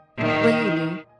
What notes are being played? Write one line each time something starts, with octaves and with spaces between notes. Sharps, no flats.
D#3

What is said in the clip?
温以玲